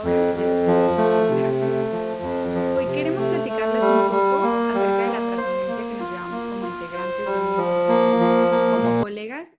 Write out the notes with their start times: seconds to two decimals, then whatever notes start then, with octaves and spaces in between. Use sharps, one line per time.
0.04 F2
0.35 F2
0.67 F3
0.97 A3
1.30 C3
1.61 A3
1.92 F3
2.23 F2
2.55 F3
2.86 C3
3.18 A3
3.49 A3
3.81 G3
4.11 G3
4.43 A#3
4.74 G3
5.06 A#3
5.38 C5
5.68 A#3
6.00 F4
6.31 A#3
6.63 F4
6.94 C5
7.26 G3
7.57 F3
7.89 A#3
8.19 F3
8.51 A#3
8.82 A#2